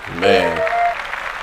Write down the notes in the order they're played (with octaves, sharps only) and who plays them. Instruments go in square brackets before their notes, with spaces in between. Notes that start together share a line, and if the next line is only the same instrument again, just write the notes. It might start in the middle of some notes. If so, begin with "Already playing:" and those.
[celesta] A#4 D5 F5
A#5 A#6
[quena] E5
F5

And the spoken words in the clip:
man,